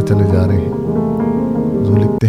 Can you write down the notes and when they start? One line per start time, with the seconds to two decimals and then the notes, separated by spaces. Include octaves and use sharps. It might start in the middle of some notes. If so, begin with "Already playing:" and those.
Already playing: D#3 G3
0.11 E2 G#3
0.30 A#3
0.48 C3 A#3
0.72 A#3
0.84 E2 G#3
0.96 A3
1.19 E2 A#3
1.37 C4
1.55 D#3 A#3
1.73 G3
1.92 C3 G#3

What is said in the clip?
چلے جا رہے ہیں۔ حضور لکھتے